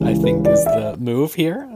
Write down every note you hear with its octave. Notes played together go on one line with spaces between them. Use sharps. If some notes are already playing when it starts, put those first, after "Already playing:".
Already playing: C#2 C#3 E3 G3
B4
D5
E5